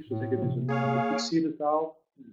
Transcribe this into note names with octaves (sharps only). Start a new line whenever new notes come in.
A2
C3
A#3 G#4 C#5 F5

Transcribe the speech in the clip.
Ik zou zeggen, het is een, een gefixeerde taal.